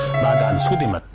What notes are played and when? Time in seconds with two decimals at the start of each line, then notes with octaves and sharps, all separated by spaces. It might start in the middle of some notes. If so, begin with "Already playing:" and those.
Already playing: C#3 C#5
0.14 E5
0.37 F5
0.60 G5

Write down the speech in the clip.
بعد أن صدمت